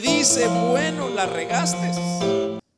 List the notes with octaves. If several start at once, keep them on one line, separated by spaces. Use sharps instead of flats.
A2 E3 E4
A2
F3 F4
A#3
A#2
G3
A#2
F3
F3
F3
A2 G3 G4